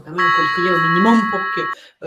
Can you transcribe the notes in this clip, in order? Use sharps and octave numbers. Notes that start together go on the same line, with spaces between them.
C#6 E6 G#6 A#6 B6 F#7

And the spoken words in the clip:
quand même calculer au minimum pour que